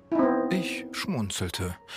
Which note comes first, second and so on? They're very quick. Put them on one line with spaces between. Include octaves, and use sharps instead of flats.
E4 D#4 C4 B3